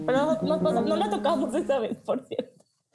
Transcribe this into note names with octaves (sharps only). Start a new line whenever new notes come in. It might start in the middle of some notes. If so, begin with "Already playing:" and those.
Already playing: D#3
F#3
F#3
A#3
G#3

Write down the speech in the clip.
Pero no, no la tocamos esa vez, por cierto.